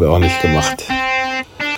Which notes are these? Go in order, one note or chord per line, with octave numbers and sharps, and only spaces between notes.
C4
C4
D4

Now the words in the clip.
wir auch nicht gemacht.